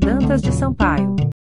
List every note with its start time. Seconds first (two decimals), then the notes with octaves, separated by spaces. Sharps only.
0.02 C2 G3 C#4
0.20 C#2 D3 A3 C4
0.43 D#2 A#2 C#3 F#3
0.80 C#2 D4
0.97 G3
1.18 A#2 D3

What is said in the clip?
Dantas de Sampaio.